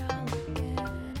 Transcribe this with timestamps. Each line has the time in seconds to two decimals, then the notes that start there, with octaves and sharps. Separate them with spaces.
0.09 D#3 C4
0.17 D3
0.32 A#3
0.47 D#2 D#3
0.56 A3
0.77 G3